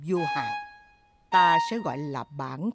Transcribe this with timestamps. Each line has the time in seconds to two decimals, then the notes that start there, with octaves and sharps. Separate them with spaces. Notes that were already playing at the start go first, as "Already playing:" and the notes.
0.17 G#5
1.33 A#5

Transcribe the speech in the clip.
vô hạn. Ta sẽ gọi là bản